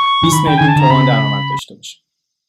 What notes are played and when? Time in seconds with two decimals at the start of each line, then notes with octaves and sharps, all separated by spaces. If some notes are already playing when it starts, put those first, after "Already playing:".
Already playing: C#6
0.23 E3
0.32 D#3 B5
0.47 D#3 G5
0.58 D#3 G#5
0.68 A5
0.76 D3 A#5
0.90 C#3 B5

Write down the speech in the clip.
20 میلیون تومان درآمد داشته باشه.